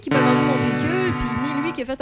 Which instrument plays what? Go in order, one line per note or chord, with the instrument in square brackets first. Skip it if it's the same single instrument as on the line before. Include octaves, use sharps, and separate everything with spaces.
[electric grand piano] B2 D3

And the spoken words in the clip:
qui m'a vendu mon véhicule, puis ni lui qui a fait